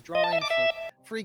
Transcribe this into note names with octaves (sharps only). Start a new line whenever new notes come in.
D#5
A5
E5
D6
E5